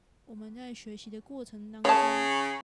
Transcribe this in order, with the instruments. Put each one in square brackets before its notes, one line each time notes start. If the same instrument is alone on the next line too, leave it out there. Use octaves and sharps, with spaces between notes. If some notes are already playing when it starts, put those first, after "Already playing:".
[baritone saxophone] C#3 [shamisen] C#5 A5